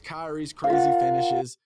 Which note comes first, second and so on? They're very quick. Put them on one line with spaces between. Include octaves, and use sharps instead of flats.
F5 A#4 F4 F#5